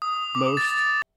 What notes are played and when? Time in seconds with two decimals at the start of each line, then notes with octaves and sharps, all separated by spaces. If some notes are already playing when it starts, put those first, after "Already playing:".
0.02 D#6
0.35 D6
0.57 A6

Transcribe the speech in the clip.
most